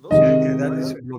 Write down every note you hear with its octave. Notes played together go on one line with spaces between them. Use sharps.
C3 D#3 G#3 D#5